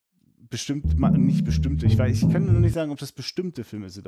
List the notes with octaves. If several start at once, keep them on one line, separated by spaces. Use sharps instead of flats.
D#2
D#3 F#3 A3
D#2
G1 G2 A#2 A3
C3 E3 A3 C4
D#2 A2